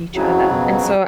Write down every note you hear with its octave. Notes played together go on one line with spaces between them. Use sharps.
F2 C#3 F#3 E4 F#4
B2